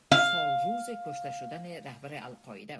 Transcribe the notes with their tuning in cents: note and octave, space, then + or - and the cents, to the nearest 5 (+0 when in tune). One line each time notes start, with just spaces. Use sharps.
F5 +10